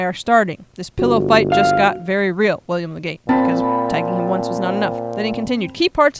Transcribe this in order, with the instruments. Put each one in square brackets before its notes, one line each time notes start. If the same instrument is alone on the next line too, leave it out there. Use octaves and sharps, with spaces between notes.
[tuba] G1 [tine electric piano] F#4
[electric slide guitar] F5
[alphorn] A#2 [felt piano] C4 [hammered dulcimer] A5 B5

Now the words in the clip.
are starting. This pillow fight just got very real. William LeGate, because Tagging him once was not enough. Then he continued Key parts